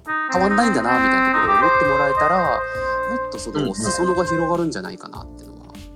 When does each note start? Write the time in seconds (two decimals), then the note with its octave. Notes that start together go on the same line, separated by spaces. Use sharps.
0.08 D#4
0.29 C4
0.50 D#4
0.62 C4
0.86 C4
1.34 D#4
1.47 G4
1.62 C5
2.17 D#5
2.38 C5
2.59 C5
3.85 C5
4.06 C5
4.27 C5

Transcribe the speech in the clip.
変わんないんだなみたいなところを思ってもらえたらもっとその裾野が広がるんじゃないかなってのは